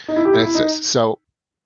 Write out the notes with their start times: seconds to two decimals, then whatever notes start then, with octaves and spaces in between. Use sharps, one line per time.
0.08 D#4
0.16 E4
0.25 G4
0.33 E4
0.43 E4
0.55 D#4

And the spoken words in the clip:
And it's this. So